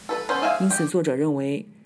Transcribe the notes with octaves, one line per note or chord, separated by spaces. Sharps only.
A4 B4
B3 C#4 A4 B4 C5
G#4 E5 F5 G5 G#5
G4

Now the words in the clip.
因此，作者认为，